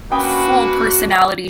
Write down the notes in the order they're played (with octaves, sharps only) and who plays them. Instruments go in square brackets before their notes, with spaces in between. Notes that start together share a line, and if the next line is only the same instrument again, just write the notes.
[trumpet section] A#3 D4 F#4 [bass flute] C#4 [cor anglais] B4 [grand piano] G5 B5 D#6